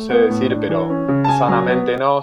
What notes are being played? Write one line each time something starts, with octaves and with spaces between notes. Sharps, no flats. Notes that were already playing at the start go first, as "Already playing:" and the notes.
Already playing: A3
B3
A2
D4
E3
C#4
C#3
A5
C#3 G#5
F#3
B3